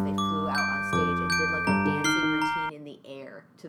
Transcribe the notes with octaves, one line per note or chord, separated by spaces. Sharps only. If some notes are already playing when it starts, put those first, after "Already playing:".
Already playing: G2
D6
G6 D7
F2 D6
G6 D7
G2 A#5
D3
D#3 F6 C7 G7
D#3
A#5